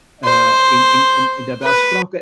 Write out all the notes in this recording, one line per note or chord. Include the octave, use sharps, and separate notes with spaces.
C5
B4